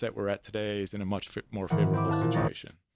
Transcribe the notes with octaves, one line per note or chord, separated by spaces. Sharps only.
G#2 D#3 E3 F#5
C4 E4 D6
F5 A5 F#6
A#2
G#1 C#2 G#3 C#4 D#4 A6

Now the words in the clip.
that we're at today is in a much more favorable situation.